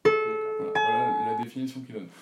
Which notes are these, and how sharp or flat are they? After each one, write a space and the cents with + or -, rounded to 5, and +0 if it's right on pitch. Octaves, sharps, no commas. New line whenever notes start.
A4 -25
G#5 +40